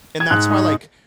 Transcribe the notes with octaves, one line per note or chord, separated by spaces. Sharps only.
G#6
G#2 F#6
D#4